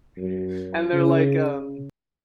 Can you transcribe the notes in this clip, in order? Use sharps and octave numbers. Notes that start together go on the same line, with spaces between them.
F#2
C#3